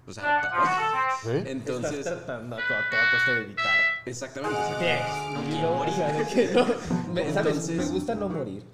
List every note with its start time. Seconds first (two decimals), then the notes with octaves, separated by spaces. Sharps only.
0.21 D4
0.36 F#5
0.51 F3
0.65 F#4
0.77 A4
0.92 C4
2.58 B4
2.91 F#4
3.58 E5
4.44 D2 B2 G#3 D5 D#5 F#5 D6 F6
5.35 A#2 F5 F#5 G#5
6.90 G#1 B2 F3 B3
7.03 A#1 G#2
7.23 C#3 E3
7.78 F2 C4 D4
8.10 C2 G2
8.30 D#3 F#3